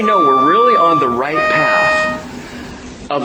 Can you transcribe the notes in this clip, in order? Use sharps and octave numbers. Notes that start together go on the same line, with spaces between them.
D6
D#5